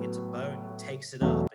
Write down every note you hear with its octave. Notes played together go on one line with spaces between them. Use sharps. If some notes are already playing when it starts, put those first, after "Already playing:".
Already playing: A2 F#3 B3
E1 E2 B2 F#3 A3